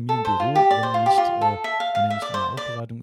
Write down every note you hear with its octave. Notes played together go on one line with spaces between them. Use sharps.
A4
C5
F4
G4
D5
C5
F4
G4
F4
A4
E5
F5
F5
E5
D5
C5
D5